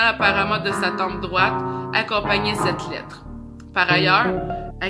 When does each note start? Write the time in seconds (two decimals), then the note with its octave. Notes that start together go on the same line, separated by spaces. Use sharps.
0.20 E2 E3 G#3
0.70 G3 G#3 F4
1.38 C3 F#3
2.24 G#2 D3 D4 G#4 F#5
2.58 G#2 B2 D3 D#3 F3
3.90 D#3
4.25 F#3
4.37 F5
4.50 F5